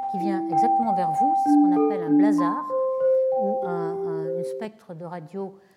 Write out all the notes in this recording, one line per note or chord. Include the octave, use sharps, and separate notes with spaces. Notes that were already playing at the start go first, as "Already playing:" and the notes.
Already playing: G5
E4
G5
G5
G5
D4
A4
D4
C6
C5
C5
G5
G4
G4
C5